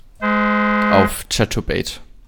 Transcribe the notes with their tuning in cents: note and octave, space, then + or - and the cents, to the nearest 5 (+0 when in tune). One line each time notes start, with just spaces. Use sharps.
G#3 +20 C5 -30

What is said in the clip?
Auf Chatubate.